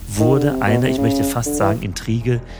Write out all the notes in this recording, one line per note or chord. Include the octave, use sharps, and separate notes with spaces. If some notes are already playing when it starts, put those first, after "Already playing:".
D#3
D3
C3
B2
C3
C#3
D3
E3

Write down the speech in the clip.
wurde einer, ich möchte fast sagen, Intrige,